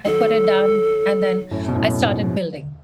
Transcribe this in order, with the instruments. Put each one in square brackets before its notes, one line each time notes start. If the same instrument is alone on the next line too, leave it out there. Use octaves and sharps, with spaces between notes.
[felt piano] D#3 F#3 [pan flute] A4
[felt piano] F#2 A2
B2
F#2 A2
G#2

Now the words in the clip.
I put it down and then I started building.